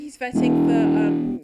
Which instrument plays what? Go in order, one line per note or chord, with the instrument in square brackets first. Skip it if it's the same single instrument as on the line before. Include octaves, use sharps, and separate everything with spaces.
[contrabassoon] E1